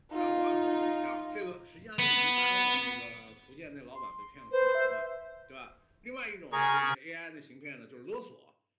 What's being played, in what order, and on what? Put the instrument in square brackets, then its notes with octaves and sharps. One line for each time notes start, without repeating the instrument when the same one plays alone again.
[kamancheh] D#4 F4
[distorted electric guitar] B3
[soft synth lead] C6
[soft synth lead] B4 [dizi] C5
[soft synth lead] E5
[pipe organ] C#3 C#6 F6 [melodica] G#4 A#4